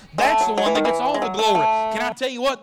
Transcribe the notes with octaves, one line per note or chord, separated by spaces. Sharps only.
G#3
A3
F#3
F#3
E3
D#3
E3
G#3
F#3
A3
A3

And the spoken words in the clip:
That's the one that gets all the glory. Can I tell you what?